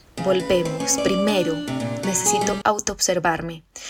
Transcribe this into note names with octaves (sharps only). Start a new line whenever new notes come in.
C#3
B4
C4
C#4
D5
D4
C3
A#2
F#3
G#4
G3